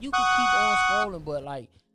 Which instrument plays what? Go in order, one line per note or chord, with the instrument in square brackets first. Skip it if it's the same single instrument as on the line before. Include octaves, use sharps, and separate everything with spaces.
[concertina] F#5 C#6 D#6 F#6